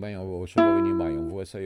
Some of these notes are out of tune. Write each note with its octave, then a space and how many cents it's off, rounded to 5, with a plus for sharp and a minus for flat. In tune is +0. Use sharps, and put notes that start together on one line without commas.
E4 +25